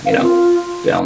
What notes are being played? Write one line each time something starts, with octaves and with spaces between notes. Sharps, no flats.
F5
A#4
C4
F4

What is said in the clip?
you know, down